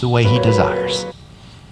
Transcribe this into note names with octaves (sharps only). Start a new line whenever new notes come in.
A#2 F#3 B4
C#5
B4
C#5
B4